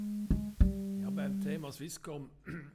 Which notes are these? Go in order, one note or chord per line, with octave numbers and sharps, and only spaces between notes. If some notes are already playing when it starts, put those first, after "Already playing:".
Already playing: G#3
G#3
G3